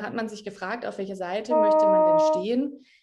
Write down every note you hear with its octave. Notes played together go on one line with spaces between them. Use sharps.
D#4